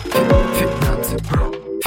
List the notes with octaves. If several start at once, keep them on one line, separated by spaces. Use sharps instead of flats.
C2 A#2 F#3 A#3 C5
C#5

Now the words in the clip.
Финансы про.